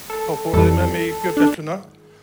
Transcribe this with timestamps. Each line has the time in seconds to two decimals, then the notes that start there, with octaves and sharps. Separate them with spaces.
0.10 A4
0.53 F2 E3 G3 A4
1.37 D4